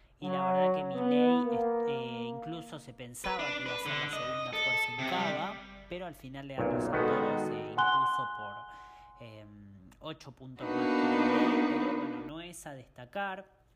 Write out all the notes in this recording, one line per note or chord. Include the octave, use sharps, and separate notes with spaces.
F#3
B3
A#3
B4
D4
B4
D3
D#5
A4
C3
G3
B1 F#2 A#2
D#3 G#3 B3 F#4 A4
F#5 G#5 C6 F#6 G7
A#3 B3 D4 D#4 F#4 B4